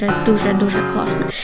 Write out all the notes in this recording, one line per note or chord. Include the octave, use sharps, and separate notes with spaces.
F#2 D3 F3 F#6
E2 B2 F#3
F#2 C#3 F#3 G6
C3 D#3 F#3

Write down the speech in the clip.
дуже-дуже класно.